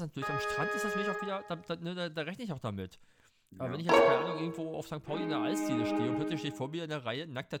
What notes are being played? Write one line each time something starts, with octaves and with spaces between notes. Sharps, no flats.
G#4 D#5
E4 A#4 C#5
G#3 D#4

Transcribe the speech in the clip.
natürlich. Am Strand ist das für mich auch wieder, da, da, da, da rechne ich auch damit. Aber ja. wenn ich jetzt, keine Ahnung, irgendwo auf St. Pauli in der Eisdiele stehe und plötzlich steht vor mir in der Reihe ein nackter